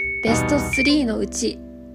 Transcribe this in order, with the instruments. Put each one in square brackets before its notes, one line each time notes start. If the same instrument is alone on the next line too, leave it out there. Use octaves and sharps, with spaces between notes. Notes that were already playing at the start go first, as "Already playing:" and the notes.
Already playing: [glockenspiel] C#7
[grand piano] E2 B2 G3 B3 D#4
[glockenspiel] D7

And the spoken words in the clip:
ベスト3のうち